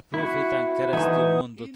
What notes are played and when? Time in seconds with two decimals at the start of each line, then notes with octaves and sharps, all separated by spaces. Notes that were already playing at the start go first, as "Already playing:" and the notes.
0.14 E4 F#4
0.93 E3 D#4 B4 E5 F#5 G#5 D#6